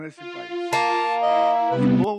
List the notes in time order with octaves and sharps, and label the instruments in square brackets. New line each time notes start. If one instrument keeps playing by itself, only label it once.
[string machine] F4
[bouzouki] A#3 [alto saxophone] A5
[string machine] E4 [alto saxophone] D#5
[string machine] C3 G3 B3 [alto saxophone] B4